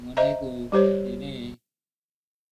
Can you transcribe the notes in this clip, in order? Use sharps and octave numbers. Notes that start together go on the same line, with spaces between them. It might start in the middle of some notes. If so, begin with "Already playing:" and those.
C5 D#5 E5 A#5
G3 G4 C5 C#5